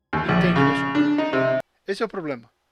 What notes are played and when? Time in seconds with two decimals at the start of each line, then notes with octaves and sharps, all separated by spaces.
0.13 D#2
0.29 A#1
0.56 C#3
0.95 D4
1.18 D#4
1.33 C3